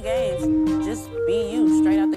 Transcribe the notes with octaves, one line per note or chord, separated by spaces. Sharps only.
C5
D#4
A#4
D#4